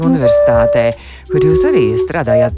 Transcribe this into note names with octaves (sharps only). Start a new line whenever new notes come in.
C4
D5
F#4
D#5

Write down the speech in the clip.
universitātē, kur jūs arī strādājāt